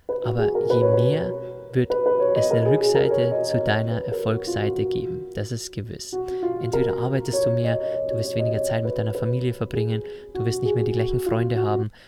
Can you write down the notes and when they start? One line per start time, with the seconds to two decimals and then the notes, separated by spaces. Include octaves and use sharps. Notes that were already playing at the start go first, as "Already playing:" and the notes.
0.09 B4
0.24 F#4
0.39 G#4
0.55 A#4
0.70 B4
0.81 C#5
0.93 B4
1.90 B4
2.06 B4
2.20 C#5
2.36 D#5
2.51 A#4
2.66 G#4
2.80 G#4
2.95 A#4
3.10 C#5
3.31 D#5
3.52 C#5
3.71 C#5
3.91 B4
4.12 A#4
4.32 F#4
4.47 F4
4.62 F#4
6.13 F#4
6.43 F4
6.73 A#4
7.33 C#5
7.64 D#5
7.94 C#5
8.08 C#5
8.24 C#5
8.39 D#5
8.53 C#5
8.85 B4
9.15 B4
9.75 G#4
10.35 F#4
10.65 G#4
10.96 F#4
11.26 F4
11.56 F#4